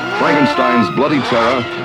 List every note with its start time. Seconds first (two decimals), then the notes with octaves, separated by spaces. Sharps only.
0.25 D4
0.54 F4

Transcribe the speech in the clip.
Frankenstein's Bloody Terror,